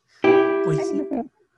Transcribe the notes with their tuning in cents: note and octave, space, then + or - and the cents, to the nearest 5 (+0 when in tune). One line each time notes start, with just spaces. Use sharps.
E4 +0 G4 +0